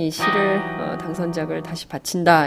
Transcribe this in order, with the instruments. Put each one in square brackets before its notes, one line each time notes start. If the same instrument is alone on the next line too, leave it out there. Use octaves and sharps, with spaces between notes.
[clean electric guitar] E3 F#3 D#4 G4 D#5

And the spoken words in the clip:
이 시를 어, 당선작을 다시 바친다